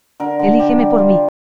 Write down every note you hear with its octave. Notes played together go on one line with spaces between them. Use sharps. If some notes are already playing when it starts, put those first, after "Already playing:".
D3 A#4
D3
D3 G4
G3
G3 F4